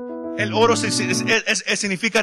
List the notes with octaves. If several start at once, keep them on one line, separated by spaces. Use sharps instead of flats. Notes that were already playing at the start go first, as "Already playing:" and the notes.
Already playing: B3
E4
E4
A2
D4
D4
B2
B2
A3